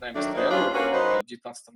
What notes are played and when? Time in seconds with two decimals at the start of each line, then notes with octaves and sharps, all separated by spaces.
0.15 D#3 F#3 A3 D4
0.36 F#3 D4 D#4 B4 C5
0.51 G3 C#4 D4 F4
0.74 A#3 C#4 D4 F#4 B4
0.93 F#3 D#4 B4 C5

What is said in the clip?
нами стояла вот в 2019